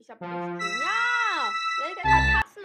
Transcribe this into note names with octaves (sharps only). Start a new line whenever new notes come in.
F3
E6 B6
C2 A5 B6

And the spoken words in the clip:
ich habe ein X gesehen. Ja! Lelkek hat Katzen